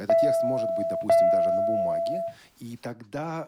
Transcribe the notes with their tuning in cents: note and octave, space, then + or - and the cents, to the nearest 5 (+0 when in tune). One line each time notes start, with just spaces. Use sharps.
E5 +10
E5 +30